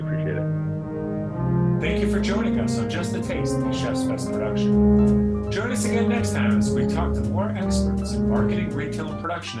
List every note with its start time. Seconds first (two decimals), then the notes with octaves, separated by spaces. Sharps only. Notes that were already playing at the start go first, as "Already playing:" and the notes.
Already playing: G1 G2 D#3
0.35 G#1 G2 D#3
0.83 A#1 G#2 D#3
1.31 C#2 C3 F3
1.79 C2 A#2 G#3
2.27 C#2 C3 A#3
2.75 A#1 G#2
3.23 F1 D#2 C#3 C4
3.71 F1 F2 C3
4.19 C#2 C3 G#3
4.68 C2 C3
5.16 G#1 G#2
5.64 G1 G2 G#3
6.12 G1 G2
6.60 F1 F2 C#3 G#3
7.08 G#1 G#2
7.56 A#1 A#2 G3
8.04 C2 A#2 G#3
8.52 A#1 A#2